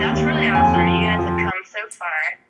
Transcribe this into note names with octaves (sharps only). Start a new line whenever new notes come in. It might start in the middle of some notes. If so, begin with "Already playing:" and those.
Already playing: D#2 G3
D#2
D#2
F2 G#5
F3
F3
F3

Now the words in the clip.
That's really awesome. You guys have come so far.